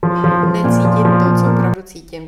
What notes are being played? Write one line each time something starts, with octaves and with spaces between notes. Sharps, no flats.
F3
F3
F3
A#2
F3
F3
A#2
A#3